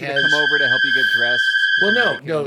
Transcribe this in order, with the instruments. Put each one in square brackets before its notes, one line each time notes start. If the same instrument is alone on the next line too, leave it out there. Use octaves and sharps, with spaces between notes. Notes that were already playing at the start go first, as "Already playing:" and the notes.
[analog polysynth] G6 G#6